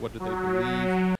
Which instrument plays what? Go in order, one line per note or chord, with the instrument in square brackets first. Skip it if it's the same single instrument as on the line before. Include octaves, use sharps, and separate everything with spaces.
[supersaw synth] F#3